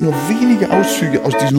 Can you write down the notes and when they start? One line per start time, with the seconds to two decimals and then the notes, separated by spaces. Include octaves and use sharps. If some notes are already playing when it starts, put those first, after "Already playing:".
Already playing: F#4 A4
0.11 C#4 D4 E4 F#4 B4
0.41 B3 D4
0.72 A3 C#4 E4 A4 C#5 E5
1.32 E4 A4 C#5 E5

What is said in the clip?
nur wenige Auszüge aus diesen